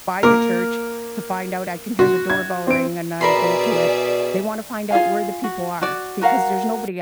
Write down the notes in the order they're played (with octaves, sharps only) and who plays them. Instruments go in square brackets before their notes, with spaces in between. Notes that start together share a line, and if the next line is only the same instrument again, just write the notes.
[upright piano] A#3 D6 [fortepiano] A#4
[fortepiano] F#4 [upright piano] C6
[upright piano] G#6
C4 D7
[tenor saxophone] B2 [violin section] G#4 D5 E5 [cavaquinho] A#4 B5 C6
[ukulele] F4 G#4 F5 G#5
F#4
F#4 D5
F#4 A#4 F5 F#5